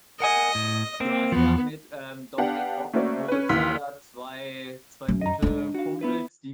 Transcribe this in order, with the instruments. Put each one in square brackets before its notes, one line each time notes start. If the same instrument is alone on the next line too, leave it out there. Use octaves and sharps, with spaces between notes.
[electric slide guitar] A#4 F#5 G#5 [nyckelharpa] D#5
[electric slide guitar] A2
A#3 C4
[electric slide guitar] E2 F3 [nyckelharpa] B3
[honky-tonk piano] B3 D4 G4 F5 F#5 A5
A3 A#3 C#4 F#4 C5 D5
C#4 B4
D#2 E3 C6 F6 B6
[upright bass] F#2
[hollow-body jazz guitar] D#5 A#5
[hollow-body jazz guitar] G#2 [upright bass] D4 D#4
[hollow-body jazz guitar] F#4 F5
B3 E4 B4